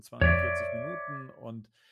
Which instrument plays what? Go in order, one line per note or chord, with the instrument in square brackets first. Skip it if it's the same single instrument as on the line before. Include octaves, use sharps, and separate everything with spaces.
[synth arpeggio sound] F2 [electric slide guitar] C#5 D5 E5